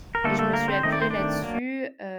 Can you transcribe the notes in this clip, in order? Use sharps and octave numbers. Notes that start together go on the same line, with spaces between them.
A#4
D3 G3 A3 A#3 A4
A3 A4
A#3 A#4
C4 C5
D#3 A3 C4 D#5
D5
C5
D4 D5
F#3 A#3